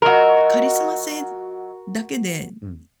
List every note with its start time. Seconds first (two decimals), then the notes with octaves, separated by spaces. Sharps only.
0.02 F#3 F4 F#4 A#4 D#5